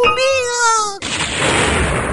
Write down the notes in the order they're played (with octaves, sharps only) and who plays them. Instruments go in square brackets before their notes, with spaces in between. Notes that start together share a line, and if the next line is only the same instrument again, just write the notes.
[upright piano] D#6 D#7 F7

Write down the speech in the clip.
命啊！